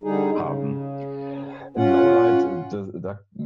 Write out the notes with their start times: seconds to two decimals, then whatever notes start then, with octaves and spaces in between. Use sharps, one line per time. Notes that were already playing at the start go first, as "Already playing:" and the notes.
0.04 D3 G3 D#4 G#4
0.41 C#3
1.77 C#4 F4 F#5